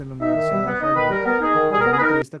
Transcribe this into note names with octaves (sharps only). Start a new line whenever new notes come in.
D#4 E5
D#3
G3
B3
D#4 D#5
D#3 B4
G3 A#4
B3 A#4
D#4 G#4
D#3
G3 G#4
A#4
B3 G#4
B4
D#4 A#4